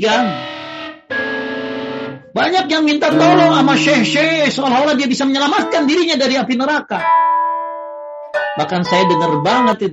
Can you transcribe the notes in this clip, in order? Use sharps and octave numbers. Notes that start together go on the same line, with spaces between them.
D#4 D5 E5 F#5
C3 A#3 C#4 D4 A4 C5 G#6
D#3 C#4 D#4 E4
E4 A4
D4 E4 B5
D5 G#5 A#5 F#6
A4 B4
A#3 B4 D#5